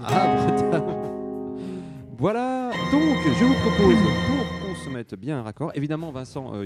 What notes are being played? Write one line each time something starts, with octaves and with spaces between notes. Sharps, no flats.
E2 C3 G#3 F#4 G#4
E2 B2 D#3 F3 C6 A#6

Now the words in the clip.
Ah, Bretagne. Voilà, donc je vous propose, pour qu'on se mette bien un raccord, évidemment Vincent, euh,